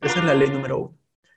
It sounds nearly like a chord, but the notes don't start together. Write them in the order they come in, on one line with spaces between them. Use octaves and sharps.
D4 F4 A#4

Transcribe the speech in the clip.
Esa es la ley número uno.